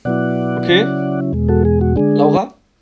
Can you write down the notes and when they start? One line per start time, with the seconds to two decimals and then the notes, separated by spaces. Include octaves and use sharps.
0.05 B2 F#3 B3 E4 D5 F#5
0.70 C#3 F#3 C#4 E4
1.33 E2 B2 G#3
1.49 F#4 A4
1.65 G#4
1.81 F#4
1.96 D3 G#3 D4 G#4